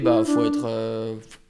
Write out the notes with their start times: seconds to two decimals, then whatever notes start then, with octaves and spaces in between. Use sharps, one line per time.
0.02 E4
0.26 D4